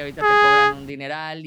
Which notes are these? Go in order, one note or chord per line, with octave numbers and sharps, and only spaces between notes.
G#4